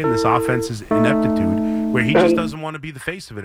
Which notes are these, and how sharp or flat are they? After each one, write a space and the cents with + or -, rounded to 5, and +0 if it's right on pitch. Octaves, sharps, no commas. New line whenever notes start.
E4 +0 A4 +40
A3 +0 D#4 -5